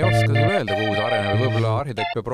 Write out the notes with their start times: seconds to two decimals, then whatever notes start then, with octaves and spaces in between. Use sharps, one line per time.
0.03 A2 D5 F5
0.35 D5 F5
0.68 D#5 G5
1.33 A2
1.98 F5 A5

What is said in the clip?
ei oska sulle öelda, kuhu see areneb ja võib-olla arhitekt peab